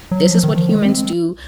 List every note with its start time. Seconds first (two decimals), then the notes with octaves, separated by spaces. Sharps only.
0.11 F#3
0.29 F3
0.43 D#3
0.57 F3
0.72 G#3
0.85 C4